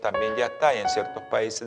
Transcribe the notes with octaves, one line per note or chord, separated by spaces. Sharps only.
C#5
F#5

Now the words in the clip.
también ya está, y en ciertos países